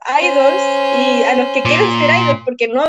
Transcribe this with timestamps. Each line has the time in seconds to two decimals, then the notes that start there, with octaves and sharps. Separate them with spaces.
0.17 C#4 C5
1.65 A#2